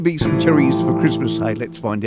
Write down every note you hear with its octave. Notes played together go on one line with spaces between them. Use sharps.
A2 E3 F3 G3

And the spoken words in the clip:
be some cherries for Christmas? Hey, let's find